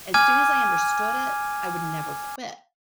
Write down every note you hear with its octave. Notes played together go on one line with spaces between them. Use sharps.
G#5 D6 F6 G#6 D#7